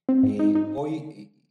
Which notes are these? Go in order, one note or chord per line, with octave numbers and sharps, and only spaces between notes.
C4
G#2
D#4
D#4